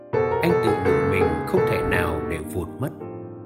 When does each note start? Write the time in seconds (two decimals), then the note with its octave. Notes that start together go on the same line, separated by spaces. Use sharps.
0.13 B2 A4
0.31 A#4
0.49 B2 A4
0.67 G#4
0.85 C#2 A4
1.21 C#2 G#4
1.57 B2 A4
1.93 B2 A4